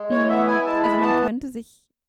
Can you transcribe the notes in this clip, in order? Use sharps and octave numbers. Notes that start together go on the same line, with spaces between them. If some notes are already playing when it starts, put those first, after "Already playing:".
Already playing: G#3
E3 C#5
B3 E5
E4 G#5
G#3 A5
E3 B5
B3 A5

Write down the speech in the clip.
Mm, also man könnte sich